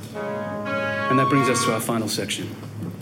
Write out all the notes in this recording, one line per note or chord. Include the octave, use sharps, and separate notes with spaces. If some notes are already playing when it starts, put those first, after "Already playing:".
C#3 G#3
C#4
C#6
A#3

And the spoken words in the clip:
And that brings us to our final section.